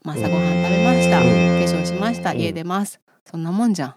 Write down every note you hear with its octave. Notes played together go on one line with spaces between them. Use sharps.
F2 C5